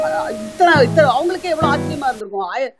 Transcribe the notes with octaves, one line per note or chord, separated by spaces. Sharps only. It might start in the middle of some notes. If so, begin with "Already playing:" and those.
Already playing: D#5
A2 E3 G#3
G2 D#3 F#3 B3 E4